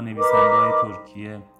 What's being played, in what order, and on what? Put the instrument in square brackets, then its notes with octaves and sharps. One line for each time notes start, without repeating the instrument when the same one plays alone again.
[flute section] A#4 B4 D#5 D6